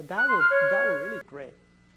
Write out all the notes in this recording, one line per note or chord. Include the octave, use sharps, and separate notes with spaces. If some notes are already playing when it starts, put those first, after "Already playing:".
F#6
C6
F6
C#5